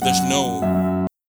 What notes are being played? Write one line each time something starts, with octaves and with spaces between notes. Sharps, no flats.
F#2 F#5
F#2
F#2 E5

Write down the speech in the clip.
There's no